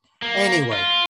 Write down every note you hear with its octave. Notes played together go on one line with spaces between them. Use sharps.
A#3
F4